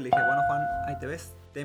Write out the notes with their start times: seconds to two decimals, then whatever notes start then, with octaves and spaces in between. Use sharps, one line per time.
0.13 F5 F#6